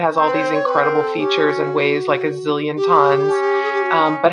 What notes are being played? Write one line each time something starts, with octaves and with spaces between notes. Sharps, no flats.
C4
B4
C#5
C5
C#5
C4 B4
A#4
A4
C#4 G4
F#4
G4
C#4
G#4
G4
F#4
D#4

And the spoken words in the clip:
has all these incredible features and weighs like a zillion tons um, but